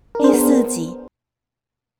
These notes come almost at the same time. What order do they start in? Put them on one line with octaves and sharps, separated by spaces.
A#4 D4 C5 G#4 B3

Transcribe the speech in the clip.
第四集。